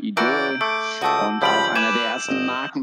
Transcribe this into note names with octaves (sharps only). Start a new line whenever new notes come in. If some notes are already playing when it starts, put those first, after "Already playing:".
E3 F#4 A#4 D5 E6 G6 D7
A3 D6 E6
C#2 A3 F#4 A4 D6 D#6
C#2 F3 G3 B5 G6 D7 F#7
B4 G#5 D6 E7
G1 D#5